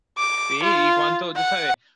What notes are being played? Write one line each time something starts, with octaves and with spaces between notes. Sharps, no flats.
D6
F4
F#5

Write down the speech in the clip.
Sí, y cuánto, tú sabes,